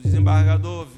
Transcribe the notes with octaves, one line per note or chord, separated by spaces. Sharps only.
F#2
G2